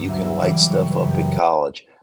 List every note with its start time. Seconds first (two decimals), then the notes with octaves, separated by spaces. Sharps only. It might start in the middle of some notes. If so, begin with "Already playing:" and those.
Already playing: G2 D3 F#3 D5
0.08 D2 E5
0.24 E5
0.39 C#3 E3 G3 D5
0.54 D5
0.70 G1 C#5
0.90 B4
1.00 F#2 C#3
1.11 G4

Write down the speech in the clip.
you can light stuff up in college,